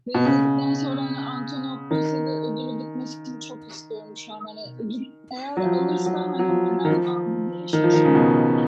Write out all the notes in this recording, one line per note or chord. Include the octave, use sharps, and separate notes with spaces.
B2
C#3
D#3
F#3
F3
F#3
F#3
F3
D#3
F3
D#3
F3
D#3
C#3
B2